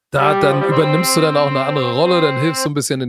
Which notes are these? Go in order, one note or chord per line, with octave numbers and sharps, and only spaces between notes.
G3
F3
G3
C4
C4
C4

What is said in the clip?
Da, dann übernimmst du dann auch eine andere Rolle, dann hilfst du ein bisschen in